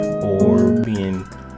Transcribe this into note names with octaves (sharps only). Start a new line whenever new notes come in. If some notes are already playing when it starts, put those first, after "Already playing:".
Already playing: D#3 G#3 D#5
A#2 G#3